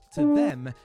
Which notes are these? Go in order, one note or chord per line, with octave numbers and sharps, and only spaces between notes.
D4